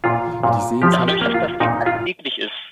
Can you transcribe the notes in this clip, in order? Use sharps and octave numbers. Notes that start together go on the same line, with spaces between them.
A#2 F4
A#2
F3 G4
G4
A#3
F4
A#2 D#4
F4